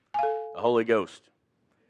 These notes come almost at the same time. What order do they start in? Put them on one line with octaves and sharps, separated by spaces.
G#5 F5 A4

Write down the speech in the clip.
the Holy Ghost.